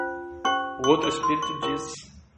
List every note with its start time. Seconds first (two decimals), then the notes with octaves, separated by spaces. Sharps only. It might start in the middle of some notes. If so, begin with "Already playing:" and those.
Already playing: C#4 F4 C5
0.45 C#4 G4 C5 C#6
0.84 C#6
1.03 E4 A#4 C#5 C#6
1.23 C6
1.42 C#6
1.62 C#4 E4 A#4 C#5 C#6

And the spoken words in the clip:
o outro espírito diz